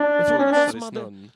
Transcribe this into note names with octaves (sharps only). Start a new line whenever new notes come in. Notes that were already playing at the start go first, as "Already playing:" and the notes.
Already playing: D4
C#4
D4